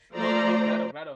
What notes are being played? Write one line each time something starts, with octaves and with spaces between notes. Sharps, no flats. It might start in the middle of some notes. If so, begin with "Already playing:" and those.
F3 A3 C5 D5 A#5